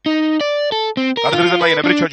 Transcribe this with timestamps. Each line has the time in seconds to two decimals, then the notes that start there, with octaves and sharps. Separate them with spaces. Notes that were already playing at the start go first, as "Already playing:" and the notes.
0.06 D#4
0.41 D5
0.72 A4
0.97 C4
1.17 A#4
1.33 F4
1.61 B4
1.84 D4